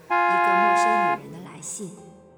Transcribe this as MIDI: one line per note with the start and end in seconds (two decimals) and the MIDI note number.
0.10 1.14 65
0.10 1.14 77
0.10 1.14 80